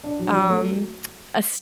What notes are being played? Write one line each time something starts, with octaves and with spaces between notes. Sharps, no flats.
D4
F#3
F#3
A3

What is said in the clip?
um, are